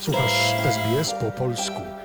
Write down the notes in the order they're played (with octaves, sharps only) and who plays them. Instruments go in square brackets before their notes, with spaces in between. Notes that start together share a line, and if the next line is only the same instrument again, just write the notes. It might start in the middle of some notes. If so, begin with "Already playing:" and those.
[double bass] A2 [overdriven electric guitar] E4 [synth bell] B4 C5 A#5 [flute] F5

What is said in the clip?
Słuchasz SBS po polsku.